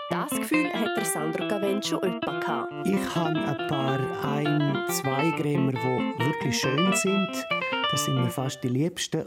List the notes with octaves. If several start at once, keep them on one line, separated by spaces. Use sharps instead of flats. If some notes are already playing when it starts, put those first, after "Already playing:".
Already playing: D5
F3
A3 C4
F3 C5
F4
A#3 E4
F4
E3 G4
A#3
E3 E4
G3 C4
E3
A#3
E4
E3 F4
A#3
D3
G3 C4
D3 E4
F4
G3 A#3 E4
E3 F4
E4
A#3
G4
F3
A3 C4
E3 F4
E4
G3 A#3
F4
F3 G4
G4
C4
A4
D3
F3 A3
E3 A4
A3 C4
E3 A#4
G3
A#3
D3 C5
D5
G3 A#3
E5
F3 E5
C4
F3 D5
C5
C4 A#4
D5
D3
F3 A#3
D3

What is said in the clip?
Das Gefühl hat der Sandro Cavent schon öppe gehabt. Ich habe ein paar ein, zwei Grämer, die wirklich schön sind. Das sind mir fast die liebsten.